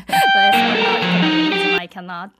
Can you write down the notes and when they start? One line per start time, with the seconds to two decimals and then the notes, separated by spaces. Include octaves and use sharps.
0.13 G5
0.53 B1 A#3
0.75 A4 A#4
1.02 F3
1.22 D#4
1.52 G4